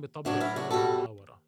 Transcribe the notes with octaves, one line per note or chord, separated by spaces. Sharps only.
A2 F#3 D4 F#4
C#4 E4
D4 F#4
B2 G3 F#4 A4